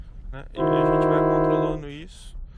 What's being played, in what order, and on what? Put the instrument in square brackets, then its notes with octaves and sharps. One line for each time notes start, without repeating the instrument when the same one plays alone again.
[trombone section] D#3 E4 F#4 C5